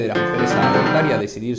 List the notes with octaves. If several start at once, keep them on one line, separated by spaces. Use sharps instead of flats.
D3 F3
B2 D3
D#3 G3
C3 D#3
D3 F3
D#3 G3